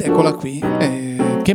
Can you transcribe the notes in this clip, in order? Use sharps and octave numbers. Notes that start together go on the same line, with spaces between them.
F3 A#3 D4 F#4 A4
B2 F#3 B3 D#4 G4
F#3 A3 C4